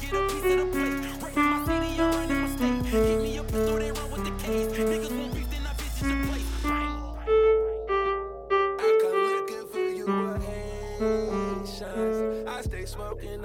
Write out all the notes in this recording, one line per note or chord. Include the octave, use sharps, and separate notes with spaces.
G4
F#4
C#4
D4
E4
E4
C#4
B3
A3
A3
G3
A3
A3
B3
C#4
D4
A4
G4
G4
A4
G4
F#4
G3
A3
G3
A3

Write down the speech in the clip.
get a piece of the plate. Reppin' my city and running my state. Keep me a pistol, they run with the case. Niggas won't beef, then I visit your place. Bang. I come looking for you with Haitians. I stay smoking